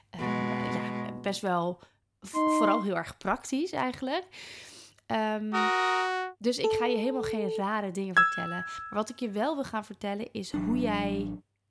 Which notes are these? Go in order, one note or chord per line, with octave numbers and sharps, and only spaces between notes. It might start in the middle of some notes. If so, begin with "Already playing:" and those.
B2 G#3
D#4 C6
F#4 A#4 D#6
A4
E6 G#6
A1 F#3 D4